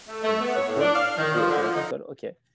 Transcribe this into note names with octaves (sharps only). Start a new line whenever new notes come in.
A3
A3
B3
C#5
A2
D4
F5
D#3
F3
D3
F3
D#4